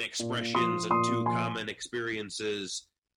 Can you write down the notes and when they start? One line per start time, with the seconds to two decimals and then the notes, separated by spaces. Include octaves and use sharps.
0.20 A#2
0.37 A#2
0.55 F3 C6 D#6
0.73 F3
0.90 A#2 C6 D#6
1.08 A#2
1.26 F3 G#5 C6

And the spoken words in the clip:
expressions and two common experiences,